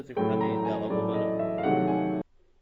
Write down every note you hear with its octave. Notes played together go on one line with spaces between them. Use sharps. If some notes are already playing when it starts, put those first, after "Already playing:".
A2 F#3 A3 G5
A#5
G#5
A2 F#3 A3 D5
D#5
E5
F5
C3 D#3 F#3 A3 F#5
G#5